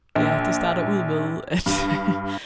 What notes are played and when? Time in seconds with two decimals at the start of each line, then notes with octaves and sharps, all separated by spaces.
0.15 A#1
1.66 G2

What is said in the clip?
ja, det starter ud med, at,